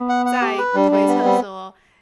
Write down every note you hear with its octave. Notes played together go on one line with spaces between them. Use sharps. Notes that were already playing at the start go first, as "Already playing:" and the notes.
Already playing: B3
F#5
F#5
G4
B4
G3 D4
G3
B3
G3 C4